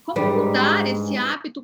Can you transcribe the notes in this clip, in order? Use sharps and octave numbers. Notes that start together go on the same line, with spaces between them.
G#2 G3 D4 G#4 B4